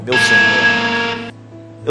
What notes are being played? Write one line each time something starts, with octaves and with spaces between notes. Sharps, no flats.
A#3 A4 G#6